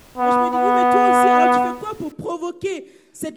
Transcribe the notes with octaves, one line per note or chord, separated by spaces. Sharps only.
B3
B3